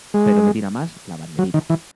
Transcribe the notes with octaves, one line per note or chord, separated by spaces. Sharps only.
G#3
F#3
D#3
E3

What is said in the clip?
pero me tira más la banderita.